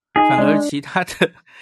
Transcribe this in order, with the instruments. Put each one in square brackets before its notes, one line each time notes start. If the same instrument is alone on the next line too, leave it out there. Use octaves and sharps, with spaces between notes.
[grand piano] D#4 [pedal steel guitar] G#4
[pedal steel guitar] G#3 [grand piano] D4